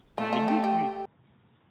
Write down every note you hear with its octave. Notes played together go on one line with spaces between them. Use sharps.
A3 F4
F4
G4
G4